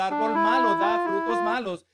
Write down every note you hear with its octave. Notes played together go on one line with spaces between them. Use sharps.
D4
E4
F4
E4
F4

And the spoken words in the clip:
árbol malo da frutos malos.